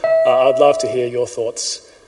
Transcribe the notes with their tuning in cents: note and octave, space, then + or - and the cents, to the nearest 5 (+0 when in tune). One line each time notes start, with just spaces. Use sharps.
E5 -25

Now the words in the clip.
Uh, I'd love to hear your thoughts